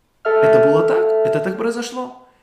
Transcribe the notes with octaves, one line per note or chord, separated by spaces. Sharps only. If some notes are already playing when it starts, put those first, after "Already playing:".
A4 E5 F6